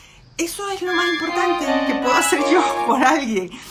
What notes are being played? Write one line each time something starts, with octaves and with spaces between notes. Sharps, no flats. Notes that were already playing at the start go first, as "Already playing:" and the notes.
D6 G#6 A6 C7
F4 G5 D#6
C4 C#4 D5 D#5 F#5 A5
G#5 B5 E6 F#6 G#6 B6
D#4 F4 A#4 C#5 G#5 D6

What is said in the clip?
Eso es lo más importante que puedo hacer yo por alguien.